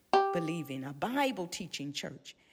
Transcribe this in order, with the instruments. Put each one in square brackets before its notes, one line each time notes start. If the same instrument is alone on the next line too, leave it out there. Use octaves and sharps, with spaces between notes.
[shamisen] G4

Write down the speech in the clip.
believing, a Bible teaching church